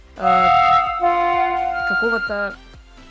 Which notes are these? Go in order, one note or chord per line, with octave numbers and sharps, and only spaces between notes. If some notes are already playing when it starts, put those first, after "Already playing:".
F5 F#5 D#6 E6
F4 F#5
F6